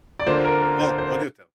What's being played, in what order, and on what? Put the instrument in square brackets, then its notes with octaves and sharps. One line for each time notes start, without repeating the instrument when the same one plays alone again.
[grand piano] D5
[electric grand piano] D3 A#3 F4 [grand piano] C5
[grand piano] A#4
A#4
C5
C5